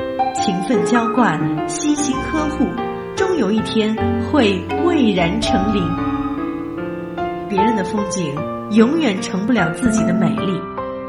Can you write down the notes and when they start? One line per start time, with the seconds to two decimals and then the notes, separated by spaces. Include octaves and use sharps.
0.19 G5
0.74 G#4
0.95 D#6
1.40 D#3
2.13 C2 B2 E3 G5 C6
4.01 F#2 A#3
4.69 C#4 G#4 F#5
5.42 F1 C#4 E5 G5 D#6
9.86 A3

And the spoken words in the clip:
勤奋浇灌，悉心呵护，终有一天会蔚然成林。别人的风景永远成不了自己的美丽。